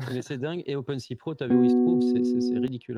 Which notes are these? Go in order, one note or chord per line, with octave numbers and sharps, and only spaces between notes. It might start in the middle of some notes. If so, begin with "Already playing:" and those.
B3 F#4